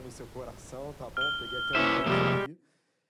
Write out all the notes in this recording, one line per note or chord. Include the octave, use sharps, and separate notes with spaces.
F6 G7
A#3 C#4 E4 B4 C5 E5
C3 F3 G3 G#3 A#3